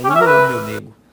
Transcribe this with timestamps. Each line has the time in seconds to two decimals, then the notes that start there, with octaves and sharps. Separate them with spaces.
0.04 G4
0.09 C#4
0.15 E5
0.20 A#4
0.26 B4